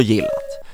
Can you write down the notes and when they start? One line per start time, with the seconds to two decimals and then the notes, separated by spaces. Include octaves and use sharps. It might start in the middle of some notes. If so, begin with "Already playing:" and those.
0.20 D#5
0.30 C#5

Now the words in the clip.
gillat,